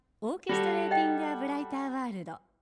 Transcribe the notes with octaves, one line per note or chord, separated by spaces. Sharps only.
G3 F#4 A4 C#5
D#5 G5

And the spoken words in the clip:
オーケストレーティング・ア・ブライター・ワールド